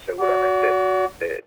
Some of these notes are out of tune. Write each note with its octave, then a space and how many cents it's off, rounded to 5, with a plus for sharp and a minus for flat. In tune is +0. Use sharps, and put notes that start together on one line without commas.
F#4 +0 D5 -45